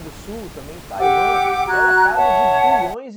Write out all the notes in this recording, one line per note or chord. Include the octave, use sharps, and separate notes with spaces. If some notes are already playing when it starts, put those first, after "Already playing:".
G4 F#5 D6 E6
F#4 A#5 F#6 G#6
C#5 E5 F#5 A5